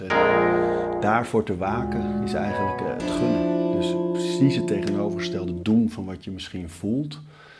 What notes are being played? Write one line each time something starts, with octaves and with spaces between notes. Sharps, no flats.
A#1 F2 G#3 A#4
D2 A#2 G#3 F#4
B2 C#5 G#5 B5
F3 D4 E4